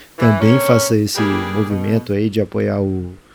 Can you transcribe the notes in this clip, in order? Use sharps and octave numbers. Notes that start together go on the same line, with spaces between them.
E3
D3 A#3 C4 C#4
E3 G3 A#3 D4 G4 G#4
B2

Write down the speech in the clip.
também faça esse movimento aí de apoiar o.